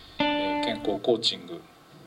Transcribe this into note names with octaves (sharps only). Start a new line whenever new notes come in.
D4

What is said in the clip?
えー、健康コーチング